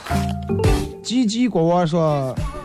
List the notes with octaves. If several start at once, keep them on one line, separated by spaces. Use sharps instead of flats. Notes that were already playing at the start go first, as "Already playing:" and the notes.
E2 C#3 G3 F5
G2 F3 A3 G4
A4
G4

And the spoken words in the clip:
叽叽呱呱说